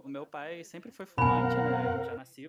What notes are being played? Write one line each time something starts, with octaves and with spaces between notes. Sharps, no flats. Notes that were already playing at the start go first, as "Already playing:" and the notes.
F#2 B2 C4 A#4 F5 F#5 G#5 B5